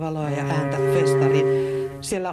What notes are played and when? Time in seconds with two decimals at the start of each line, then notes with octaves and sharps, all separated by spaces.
0.24 C#3
0.77 G4